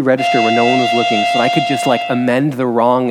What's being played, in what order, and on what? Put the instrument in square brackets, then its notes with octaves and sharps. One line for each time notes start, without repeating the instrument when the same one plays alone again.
[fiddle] E5 F5